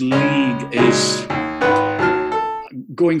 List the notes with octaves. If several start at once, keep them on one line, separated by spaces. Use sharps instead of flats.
C#2 G#3 C#4
A#2 C#3 F#3 G#3 D#4
D#2
G#1 D#3 B4 F#5
D#2 F#3 A5 F6
A4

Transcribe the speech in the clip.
League is going